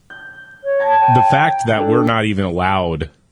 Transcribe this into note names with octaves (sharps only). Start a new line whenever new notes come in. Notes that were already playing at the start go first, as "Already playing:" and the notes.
G6
C#5
A5 A#5 G#6
G5
D4 A4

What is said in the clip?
the fact that we're not even allowed